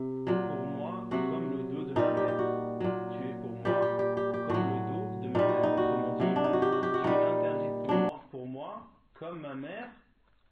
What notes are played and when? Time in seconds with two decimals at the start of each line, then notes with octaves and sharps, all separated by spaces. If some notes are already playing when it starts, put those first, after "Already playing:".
Already playing: C3
0.27 A#2 F#3
1.11 C3 F#3 F#4
1.96 A#2 G3 D#4
2.17 G4
2.28 G4
2.39 F#4
2.80 A#2 F#3
3.65 A#2 G3 G4
3.82 G4
3.99 G4
4.17 G4
4.34 G4
4.50 A2 F#3 F#4
5.35 A#2 G3 D#4
5.49 F#4
5.63 D#4
5.77 F#4
6.20 C3 F#3
6.36 D4
6.44 D#4
6.53 F#4
6.62 G4
6.72 F#4
6.83 G4
6.94 F#4
7.04 A#2 G3 D#4
7.89 F#3 D4